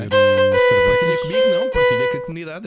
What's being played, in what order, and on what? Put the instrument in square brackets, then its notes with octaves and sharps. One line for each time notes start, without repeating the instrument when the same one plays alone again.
[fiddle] C5
B4
C5
B4